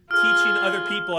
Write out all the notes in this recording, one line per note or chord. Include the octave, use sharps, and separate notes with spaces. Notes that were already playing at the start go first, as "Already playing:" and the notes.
F4 G#4 F6